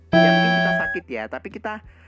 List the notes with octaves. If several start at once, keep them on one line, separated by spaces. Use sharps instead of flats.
F3 E4 C#5 G5 G#6